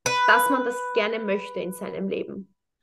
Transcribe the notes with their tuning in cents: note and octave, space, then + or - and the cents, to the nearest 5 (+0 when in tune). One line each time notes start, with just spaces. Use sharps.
B4 +5